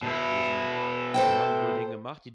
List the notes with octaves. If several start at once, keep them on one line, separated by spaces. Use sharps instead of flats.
B2 E4
A4 C5 G5